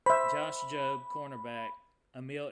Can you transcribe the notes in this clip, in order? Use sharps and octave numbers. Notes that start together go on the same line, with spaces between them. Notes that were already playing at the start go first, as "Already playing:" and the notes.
C5 E5 B5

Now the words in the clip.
Josh Jobe, cornerback; Emil